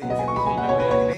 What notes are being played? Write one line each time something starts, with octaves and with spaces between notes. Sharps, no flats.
B2 F#3 B3 F#5
D#5
G#5
C#6
B5
G#5
F#5
B2 B3 C#5
B4
C#5